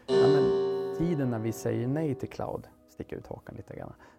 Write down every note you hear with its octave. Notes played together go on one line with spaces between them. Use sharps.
F#2 C3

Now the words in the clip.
nej men, tiden när vi säger nej till cloud, sticka ut hakan lite grann,